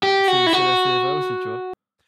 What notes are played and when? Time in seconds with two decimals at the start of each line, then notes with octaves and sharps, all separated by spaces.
0.03 G4
0.28 F#4
0.47 E4
0.53 F#4